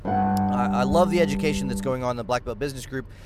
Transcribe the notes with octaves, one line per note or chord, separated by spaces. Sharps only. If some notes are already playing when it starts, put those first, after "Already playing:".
G2 F#5